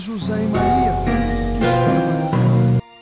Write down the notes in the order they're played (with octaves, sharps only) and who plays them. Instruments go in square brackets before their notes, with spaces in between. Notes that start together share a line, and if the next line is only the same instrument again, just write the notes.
[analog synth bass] F#2 [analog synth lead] C3
[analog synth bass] F#1 [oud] E2 F#4
[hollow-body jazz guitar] D#3 A#3 B3 [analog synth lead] A#6
[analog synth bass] B2 [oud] F3 F4 B4 [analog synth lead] G5
[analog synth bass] D#3 [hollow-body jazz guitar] E3 C4
[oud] D#2 [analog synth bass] B2 [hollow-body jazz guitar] D#3 F#3 B5 [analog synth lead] A#3